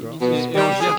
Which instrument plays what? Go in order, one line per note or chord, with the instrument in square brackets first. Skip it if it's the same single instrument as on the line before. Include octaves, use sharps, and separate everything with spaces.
[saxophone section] B2
G3
G#4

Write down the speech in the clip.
du Et, et en Saga.